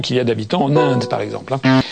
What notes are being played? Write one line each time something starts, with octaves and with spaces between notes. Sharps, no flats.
F#4 B4
C3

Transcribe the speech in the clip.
qu'il y a d'habitants en Inde, par exemple. Hein.